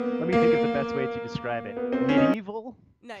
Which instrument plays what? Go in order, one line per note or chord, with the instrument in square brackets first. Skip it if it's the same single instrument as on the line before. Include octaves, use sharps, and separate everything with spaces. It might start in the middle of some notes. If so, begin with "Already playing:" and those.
Already playing: [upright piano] A#3 B3
A#3
B3
C4
C#4
D#4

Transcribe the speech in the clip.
Let me think of the best way to describe it. Medieval Nice.